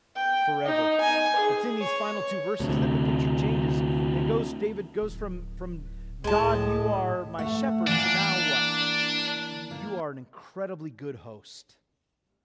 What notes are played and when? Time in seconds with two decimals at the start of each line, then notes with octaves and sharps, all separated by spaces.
0.16 G5
0.65 D#4
1.00 G#5
1.36 G#4
1.81 C#5
2.60 D2 C3
5.02 D1
6.24 C#2 A2 G#3 A5
7.39 A3 F#5
7.87 E3 A#3 D4
9.71 A#3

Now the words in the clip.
forever. It's in these final two verses that the picture changes. It goes, David goes from, from God, you are my shepherd, to now what? you are an incredibly good host.